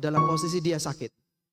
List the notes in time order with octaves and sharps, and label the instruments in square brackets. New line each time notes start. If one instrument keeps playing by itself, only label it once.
[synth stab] D#3 [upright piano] C#6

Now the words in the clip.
dalam posisi dia sakit?